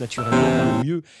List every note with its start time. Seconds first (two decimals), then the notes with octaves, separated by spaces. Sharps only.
0.18 E6
0.32 E2 C3 C#4